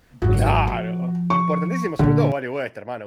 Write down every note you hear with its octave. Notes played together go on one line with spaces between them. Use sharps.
G#1 F#2 F#4
F3
C#6
A#2 D3 E3